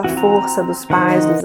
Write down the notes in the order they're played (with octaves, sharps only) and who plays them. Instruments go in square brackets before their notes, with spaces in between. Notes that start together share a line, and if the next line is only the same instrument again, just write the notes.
[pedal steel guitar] E3 F#4 [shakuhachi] C4
[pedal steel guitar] A#5
[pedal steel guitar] D#3 F#5 [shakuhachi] C5
[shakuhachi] D#5